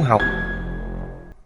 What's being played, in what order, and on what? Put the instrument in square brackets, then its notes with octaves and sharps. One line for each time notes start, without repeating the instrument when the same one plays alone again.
[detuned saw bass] F1 [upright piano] G#6